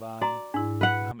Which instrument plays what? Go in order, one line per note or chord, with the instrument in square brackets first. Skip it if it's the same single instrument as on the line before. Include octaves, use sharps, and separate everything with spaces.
[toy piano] F#4 A#5 [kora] D5
[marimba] G#2 E4 [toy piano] D4
[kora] B4 F#5